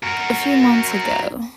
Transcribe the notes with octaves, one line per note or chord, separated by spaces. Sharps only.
F#4 A#4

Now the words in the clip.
a few months ago,